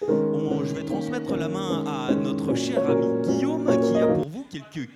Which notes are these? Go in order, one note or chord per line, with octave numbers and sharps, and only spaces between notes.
G#4
D#3 G#3 C#4 A#4
D#3 G#3 C#4
D#3 A#3 C#4
D#3 A#3 C#4
D#3 G#3 C#4
D#3 G#3 C#4
A#2 F#3 C#4
C#5
A#2 F#3 C#4 A#4
A#2 F#3 C#4
A#2 F#3 C#4 C#5
A#4
D#5
A#4
D#3 F#3 A#3